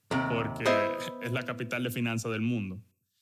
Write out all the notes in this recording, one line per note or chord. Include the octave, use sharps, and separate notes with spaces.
D#2 C3
B3 E4 C5 D#5 E5